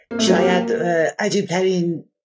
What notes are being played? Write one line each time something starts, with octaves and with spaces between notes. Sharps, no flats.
A#3
A3
F#3
G4
A#3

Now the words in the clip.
شاید عجیبترین